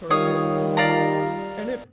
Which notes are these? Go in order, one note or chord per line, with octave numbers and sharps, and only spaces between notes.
D#3 G3 F4 C#5 F5 D#6
D5 F5 A#5